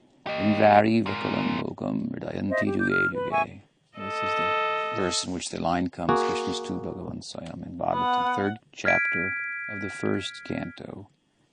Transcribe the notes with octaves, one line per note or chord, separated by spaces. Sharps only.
G4 D#5
G#3 A#4
C5 D#5 E5
G4
D6 G6
F6
B4
E5 G#5 C#6
A4 D#5
A#3 F#4 G#4
B3 F#5
F6 G#6 B6 D7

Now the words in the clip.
indrari vakalam lokam ridayanti juge juge. This is the verse in which the line comes, Krishnastu bhagavan sayam in Bhagavatam, third chapter of the first canto.